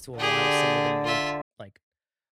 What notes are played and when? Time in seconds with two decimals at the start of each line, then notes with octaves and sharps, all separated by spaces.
0.19 D3 G4 G#4
1.04 F4 E5